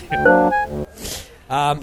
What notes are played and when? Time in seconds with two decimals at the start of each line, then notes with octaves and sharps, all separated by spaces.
0.11 D2 G5
0.25 F#3 A#3 D4 C5
0.51 G#5
0.65 D2